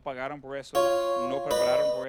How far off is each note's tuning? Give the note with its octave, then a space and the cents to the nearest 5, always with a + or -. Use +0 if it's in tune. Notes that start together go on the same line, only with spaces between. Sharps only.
F4 +0 C#5 +0
B4 +0 D#5 -35 B5 -15